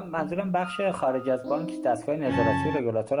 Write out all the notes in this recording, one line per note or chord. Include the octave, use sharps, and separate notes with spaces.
F#3
D#6 F6
C4 D#4 E4
F#2 C#3 F3 C#4 A5